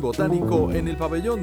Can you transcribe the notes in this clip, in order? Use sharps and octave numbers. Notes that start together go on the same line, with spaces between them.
D#3
F3
A2
F2